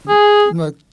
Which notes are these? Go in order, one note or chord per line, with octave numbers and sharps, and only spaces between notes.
G#4